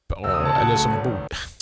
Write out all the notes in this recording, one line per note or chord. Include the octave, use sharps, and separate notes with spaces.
C#2 E6
D#6
C#3
A5
F#3 F#5
A3
G#1
D#3